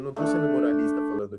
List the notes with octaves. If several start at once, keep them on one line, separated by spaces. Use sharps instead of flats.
A3 D4 A4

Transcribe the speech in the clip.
não estou sendo moralista falando